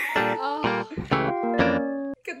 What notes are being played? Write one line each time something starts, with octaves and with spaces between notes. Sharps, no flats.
A#5
A#2 G3 D4 A4 A5
A#2 G3 A#3
C#2 C#3 E3 A3 G4 G5
F4 F5
A#3 A#4
D5
F2 E3 A#3 C#4 D4 C#5